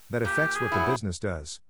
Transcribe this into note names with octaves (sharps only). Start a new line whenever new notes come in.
A#2 G4
G#4
F#3 B3 E4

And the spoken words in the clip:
that affects what the business does.